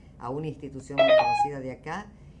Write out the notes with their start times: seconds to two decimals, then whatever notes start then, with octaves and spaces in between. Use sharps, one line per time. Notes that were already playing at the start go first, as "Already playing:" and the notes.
0.99 E5
1.09 D#5
1.19 G#5